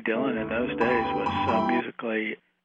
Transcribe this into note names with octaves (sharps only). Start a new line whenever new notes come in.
D3 A3 E4
D2
D3 B3
D2 G5 B5
D3 B3
G2 G5 B5
E3 G3 E4 G5 B5